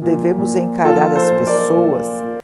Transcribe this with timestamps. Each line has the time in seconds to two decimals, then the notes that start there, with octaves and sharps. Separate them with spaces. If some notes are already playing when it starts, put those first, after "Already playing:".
Already playing: A#2 F3
0.38 A#2
0.85 F3 F4 A4
1.15 A4 C5
1.31 A#2
1.47 A#4 D5
1.77 A#2
2.23 A#2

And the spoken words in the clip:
devemos encarar as pessoas,